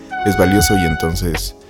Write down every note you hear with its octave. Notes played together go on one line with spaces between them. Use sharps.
F#5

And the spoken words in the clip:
Es valioso y entonces,